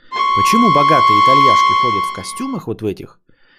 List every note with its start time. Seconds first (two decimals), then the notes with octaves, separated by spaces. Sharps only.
0.12 C6 C#6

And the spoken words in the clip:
Почему богатые итальяшки ходят в костюмах вот в этих,